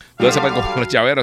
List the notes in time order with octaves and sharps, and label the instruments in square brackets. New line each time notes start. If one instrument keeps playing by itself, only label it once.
[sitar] D3 G3 [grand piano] F#3 [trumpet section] F5